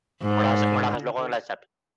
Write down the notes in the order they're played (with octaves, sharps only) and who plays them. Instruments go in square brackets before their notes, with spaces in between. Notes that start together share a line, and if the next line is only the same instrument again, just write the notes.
[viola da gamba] G#2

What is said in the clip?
No lo, hagas luego en la Champions.